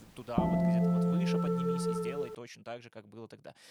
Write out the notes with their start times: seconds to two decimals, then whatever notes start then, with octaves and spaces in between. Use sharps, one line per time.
0.38 F3 E5
0.80 A4